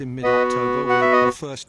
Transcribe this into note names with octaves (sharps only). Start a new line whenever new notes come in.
B3 F#4 B4 D#5
F#5
E5
D#5